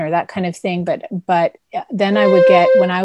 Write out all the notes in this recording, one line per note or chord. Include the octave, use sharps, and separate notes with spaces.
C5